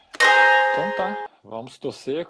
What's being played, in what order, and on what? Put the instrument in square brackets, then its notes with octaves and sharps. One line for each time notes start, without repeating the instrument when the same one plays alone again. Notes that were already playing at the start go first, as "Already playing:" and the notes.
[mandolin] G#4 C5 A#5